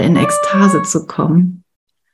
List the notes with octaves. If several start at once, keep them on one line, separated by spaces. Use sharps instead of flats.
C#5
D5
D5
C#5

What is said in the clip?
in Ekstase zu kommen,